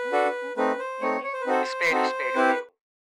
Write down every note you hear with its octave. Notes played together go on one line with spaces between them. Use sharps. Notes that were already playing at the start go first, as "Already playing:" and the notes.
Already playing: B4
D4 F#4 A4
A3 C4 D#4 B4
C5
A3 C4 D#4 C#5
C#5
C5
B4
C4 D#4 F#4 A4 C5
C4 D#4 F#4 A4
C4 E4 G4 B4